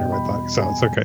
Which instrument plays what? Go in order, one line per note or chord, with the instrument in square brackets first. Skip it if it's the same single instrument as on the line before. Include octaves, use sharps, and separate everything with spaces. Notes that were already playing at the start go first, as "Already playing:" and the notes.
Already playing: [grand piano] E2 B2 G3 D#5 G5
B5
G#5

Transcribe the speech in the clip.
Everybody thought so. It's okay.